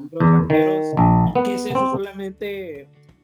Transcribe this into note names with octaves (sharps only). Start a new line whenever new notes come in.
E2
D#3
A#1
B3
C4